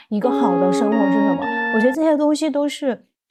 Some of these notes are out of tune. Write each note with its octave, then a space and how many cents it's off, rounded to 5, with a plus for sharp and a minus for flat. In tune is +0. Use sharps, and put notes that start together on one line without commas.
C#4 +0 G#4 +0
C#4 +0 A#5 +0
A#3 +0 A5 +0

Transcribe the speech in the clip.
一个好的生活是什么？我觉得这些东西都是，